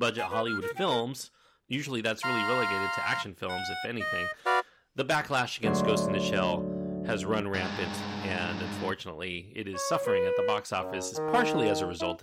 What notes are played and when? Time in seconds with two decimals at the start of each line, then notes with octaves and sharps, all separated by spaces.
0.18 G#5
0.31 B4
0.47 F6
0.61 A#4
0.76 G5
0.89 A#4
2.23 F5 A#5 C6
3.49 F#5
4.00 D#5
4.46 F#4 B4 D5 F5
5.63 D2 G#2 F#3 C6
7.54 G2 G#3
9.74 C#5
10.06 B4
10.80 F#2
11.15 D#3
12.00 E4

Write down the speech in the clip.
budget Hollywood films, usually that's really relegated to action films, if anything, the backlash against Ghost in the Shell has run rampant, and unfortunately, it is suffering at the box office, is partially as a result